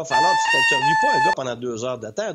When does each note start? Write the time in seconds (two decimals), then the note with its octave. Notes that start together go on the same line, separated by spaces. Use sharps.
0.11 A5
0.48 A#5
0.84 A5